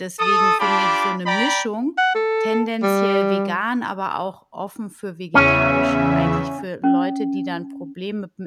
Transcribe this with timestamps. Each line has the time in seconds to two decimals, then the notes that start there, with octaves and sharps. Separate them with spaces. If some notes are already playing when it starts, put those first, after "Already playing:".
0.20 A4 D#6
0.59 D4 F4 G4 A5 B5 D6
1.26 D5 G5 A#5 B5
1.98 F#5
2.15 A4
2.83 G3
5.35 E2 C#3 C#4 E5
6.84 C#4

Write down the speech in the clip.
Deswegen finde ich so eine Mischung, tendenziell vegan, aber auch offen für vegetarisch, eigentlich für Leute, die dann Probleme mit dem